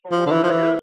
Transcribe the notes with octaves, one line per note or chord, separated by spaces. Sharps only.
F3
D3
E3
F3
E3